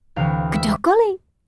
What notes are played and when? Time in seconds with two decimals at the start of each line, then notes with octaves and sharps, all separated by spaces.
0.16 D2 C3 E3 F5
0.54 E5